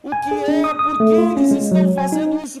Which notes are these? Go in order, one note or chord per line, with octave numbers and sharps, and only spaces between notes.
G#5
G#4
D4
D#6
D#6
A3
F4
C#4
G#3
F#3
G#5
D#4